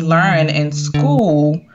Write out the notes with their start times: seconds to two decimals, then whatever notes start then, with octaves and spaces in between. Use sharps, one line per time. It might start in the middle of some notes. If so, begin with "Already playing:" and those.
Already playing: E3
0.33 D3
0.94 D3